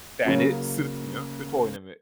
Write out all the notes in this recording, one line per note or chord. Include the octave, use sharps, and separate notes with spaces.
C#3 F#3 A#3 C#4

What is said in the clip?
yani sırıtmıyor. Kötü oynamıyor.